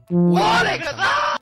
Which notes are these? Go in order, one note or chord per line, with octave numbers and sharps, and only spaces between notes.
F3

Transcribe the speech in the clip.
我勒个擦！